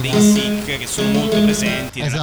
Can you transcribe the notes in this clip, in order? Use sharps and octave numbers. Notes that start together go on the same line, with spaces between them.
G#3
G#3
G#3
A3
G#3
G#3
G3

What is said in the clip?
Dei SIC che sono molto presenti Esatto.